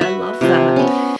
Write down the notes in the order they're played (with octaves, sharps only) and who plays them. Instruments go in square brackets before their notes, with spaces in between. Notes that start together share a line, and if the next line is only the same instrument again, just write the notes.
[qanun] F#4 B4 E5
C3 F3
B3 C#4